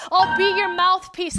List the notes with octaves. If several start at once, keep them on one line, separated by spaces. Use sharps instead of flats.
A#5 G6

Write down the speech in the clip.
I'll be your your mouthpiece.